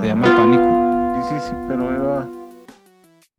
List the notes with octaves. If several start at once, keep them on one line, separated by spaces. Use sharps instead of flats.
B3 F4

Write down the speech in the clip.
Se llama Pánico. Sí, sí, sí, pero era.